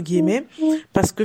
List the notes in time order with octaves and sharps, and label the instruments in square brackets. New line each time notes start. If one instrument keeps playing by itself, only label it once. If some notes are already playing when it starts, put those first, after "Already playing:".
[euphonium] D#4
D#4